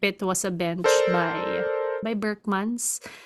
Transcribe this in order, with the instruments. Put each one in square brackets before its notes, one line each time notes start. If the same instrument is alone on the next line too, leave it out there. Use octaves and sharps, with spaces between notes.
[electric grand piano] A4 A#4 C5 D5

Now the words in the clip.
Pit was a bench by by Berkman's,